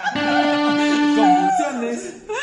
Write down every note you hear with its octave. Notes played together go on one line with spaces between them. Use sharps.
D4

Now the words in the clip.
convulsiones,